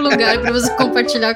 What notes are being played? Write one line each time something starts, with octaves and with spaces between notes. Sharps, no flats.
C#4 G#4
C2 B4 F6
A4 F#5 G5 A5
D4 F#4
D5